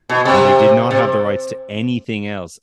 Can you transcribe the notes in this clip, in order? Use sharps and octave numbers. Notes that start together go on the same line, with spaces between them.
B2
C3
C3